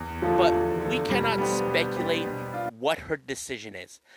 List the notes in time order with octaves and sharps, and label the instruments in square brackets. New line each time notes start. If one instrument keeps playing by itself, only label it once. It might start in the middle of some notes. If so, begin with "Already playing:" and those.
Already playing: [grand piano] E2
[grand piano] D3 A3 [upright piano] F3
[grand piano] E2
D3 A3
[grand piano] B2 [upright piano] G3
[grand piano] B3 D4 G4 C5
B2
B3 D4 G4 C5
B2
D4 F4